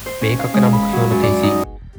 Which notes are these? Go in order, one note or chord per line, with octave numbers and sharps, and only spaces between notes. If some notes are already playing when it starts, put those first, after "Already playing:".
C5
C#4
F5
G#3
B5
F#3
F#2
D5
D#4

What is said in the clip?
明確な目標の提示、